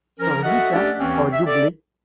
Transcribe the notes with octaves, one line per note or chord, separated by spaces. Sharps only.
F3 C#4 A#4
F#4 A4 D#5 E5 F#5
A3 C#4 D4 G4 D5 E5
D#2 E3 A#3 C4 C#4
E5
A4 D5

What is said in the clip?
sur huit ans, a doublé.